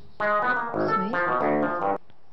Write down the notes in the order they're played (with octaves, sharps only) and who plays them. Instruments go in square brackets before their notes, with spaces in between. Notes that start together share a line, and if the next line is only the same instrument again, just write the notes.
[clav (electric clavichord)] G#3
B3
A#3
G#1
A4
F3
B2
D2
F3
G2